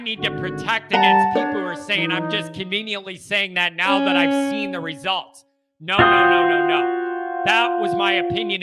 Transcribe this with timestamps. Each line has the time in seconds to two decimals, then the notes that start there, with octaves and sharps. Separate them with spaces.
0.18 G#1 D3 F#4
0.93 G3 F#5 A5 A#5
1.35 D4 C#5
1.96 E3 D#4
3.86 C#4
5.99 F4 F#4 C5 G5 D#6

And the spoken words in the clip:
need to protect against people who are saying I'm just conveniently saying that now that I've seen the results. No, no, no, no, no. That was my opinion